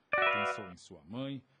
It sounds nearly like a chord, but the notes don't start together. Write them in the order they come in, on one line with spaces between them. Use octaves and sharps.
D5 F#4 E5 B4 F5